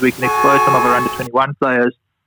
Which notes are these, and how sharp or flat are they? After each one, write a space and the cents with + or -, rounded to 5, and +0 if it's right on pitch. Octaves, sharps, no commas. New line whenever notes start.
F#4 +0 A4 -40 G#5 +0